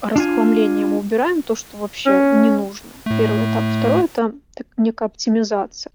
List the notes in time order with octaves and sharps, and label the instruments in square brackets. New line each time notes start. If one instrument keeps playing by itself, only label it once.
[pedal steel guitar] D4 F4 G#5
[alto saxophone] C#4
[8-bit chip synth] A2 A3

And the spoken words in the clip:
Расхламление мы убираем то, что вообще не нужно. Первый этап. Второй— это так, некая оптимизация.